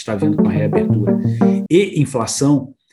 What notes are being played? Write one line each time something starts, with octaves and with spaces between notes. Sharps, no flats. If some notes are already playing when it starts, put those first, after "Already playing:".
D#3
F#3 A3
D#3
F#3 A3
A#2
G3 A#3
A#2
G3 A#3